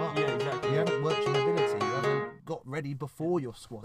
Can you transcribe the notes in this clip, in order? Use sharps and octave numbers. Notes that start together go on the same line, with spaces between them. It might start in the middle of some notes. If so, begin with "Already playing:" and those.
Already playing: G#3
D#3 G#4
A#4
D#3 G#4
F#4
G#3 G#4
G#3 A#4
G#3 G#4
F#4
G#3 G#4
A#2 G#4
A#2 F#4
G#3